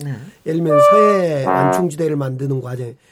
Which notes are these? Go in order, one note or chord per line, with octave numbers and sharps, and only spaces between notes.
D5
F#2